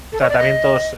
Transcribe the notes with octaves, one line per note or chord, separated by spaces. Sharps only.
A4
C#5
D5
D#5